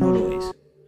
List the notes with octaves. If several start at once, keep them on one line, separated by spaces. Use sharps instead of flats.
F#3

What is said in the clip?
no lo es.